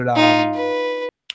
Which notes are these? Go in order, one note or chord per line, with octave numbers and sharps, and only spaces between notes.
D#4 F4
B4